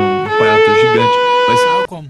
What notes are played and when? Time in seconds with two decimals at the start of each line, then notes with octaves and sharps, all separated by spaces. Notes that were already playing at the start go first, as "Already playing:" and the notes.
Already playing: F#4
0.28 A4
1.00 B4